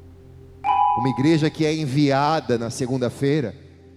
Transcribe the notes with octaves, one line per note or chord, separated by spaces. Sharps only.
G5 G#5 B5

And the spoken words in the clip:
Uma igreja que é enviada na segunda-feira,